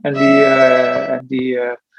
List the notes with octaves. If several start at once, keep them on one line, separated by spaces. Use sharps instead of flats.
D5 E5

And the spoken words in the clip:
En die, uh, die, uh,